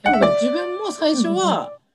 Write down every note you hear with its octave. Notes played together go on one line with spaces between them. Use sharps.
F#5
E5
D5